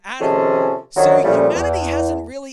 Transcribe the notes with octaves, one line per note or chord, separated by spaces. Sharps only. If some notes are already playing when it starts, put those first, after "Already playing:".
C3 D#3 F3 C#4 G#4 A4
F#2 D3 D#3 F3 F#3
A#2 C#3 F3 G3 A3
E2